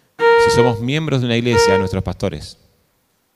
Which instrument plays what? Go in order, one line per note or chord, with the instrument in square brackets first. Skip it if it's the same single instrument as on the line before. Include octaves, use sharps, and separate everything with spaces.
[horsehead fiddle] A#4
A#4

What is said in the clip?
Si somos miembros de una iglesia, a nuestros pastores.